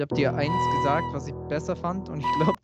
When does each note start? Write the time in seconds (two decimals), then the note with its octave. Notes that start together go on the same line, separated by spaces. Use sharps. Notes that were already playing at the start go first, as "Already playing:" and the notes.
0.11 E1 E2 B2
0.47 B5
2.24 B5